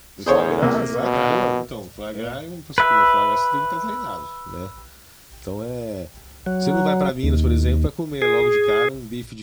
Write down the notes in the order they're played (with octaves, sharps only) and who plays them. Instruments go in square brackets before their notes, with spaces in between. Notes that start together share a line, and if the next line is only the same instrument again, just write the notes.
[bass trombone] E2 [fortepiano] G#4 C5 C#5
[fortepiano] C3 A#3
[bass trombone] B2
[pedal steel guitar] B4 E5
[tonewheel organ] F#3
D#2
G#4